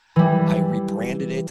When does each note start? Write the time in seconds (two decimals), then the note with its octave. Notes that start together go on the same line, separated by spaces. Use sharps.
0.16 E3 G3